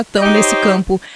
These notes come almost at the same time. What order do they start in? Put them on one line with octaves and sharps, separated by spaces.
D#5 G4 D#4 C#5 C5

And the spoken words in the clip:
estão nesse campo